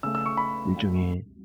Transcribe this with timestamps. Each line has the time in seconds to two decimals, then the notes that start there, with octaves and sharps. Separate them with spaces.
0.03 C#3 A3 E6
0.15 E6
0.26 C#6
0.37 B5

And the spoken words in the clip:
일종의